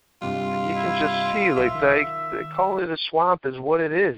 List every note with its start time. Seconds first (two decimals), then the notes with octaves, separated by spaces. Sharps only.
0.22 G2 C3 G3 F4
0.76 E4
1.57 B1 E5 C6 E6
1.75 D#3